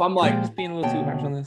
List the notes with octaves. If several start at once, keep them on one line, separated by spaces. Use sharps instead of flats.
A#2 F3 G#3 G4 G5
G#5
D#2 B2 C#5 G5 A5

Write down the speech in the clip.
I'm like, just being a little too harsh on this.